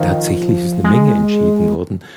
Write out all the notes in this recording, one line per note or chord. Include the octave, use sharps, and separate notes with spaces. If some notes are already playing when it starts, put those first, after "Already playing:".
Already playing: D#3 F3
G#3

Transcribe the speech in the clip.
Tatsächlich ist eine Menge entschieden worden.